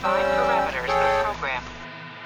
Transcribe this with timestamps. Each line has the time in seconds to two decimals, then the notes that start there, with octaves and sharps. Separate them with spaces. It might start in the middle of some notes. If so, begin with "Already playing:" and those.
0.04 G3 C#4 G5 E6
0.88 G#4 A4 C#5 G5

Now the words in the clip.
Define parameters of program.